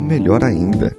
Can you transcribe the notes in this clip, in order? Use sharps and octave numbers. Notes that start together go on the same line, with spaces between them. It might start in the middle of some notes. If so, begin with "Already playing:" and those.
Already playing: G2 E3 D4
D4
E4
A2 E3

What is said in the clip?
melhor ainda,